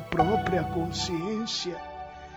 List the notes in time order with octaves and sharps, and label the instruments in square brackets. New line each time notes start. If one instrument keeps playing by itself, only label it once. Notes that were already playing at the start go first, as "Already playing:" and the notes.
[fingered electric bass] C#2 G2 E3 [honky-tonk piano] F#5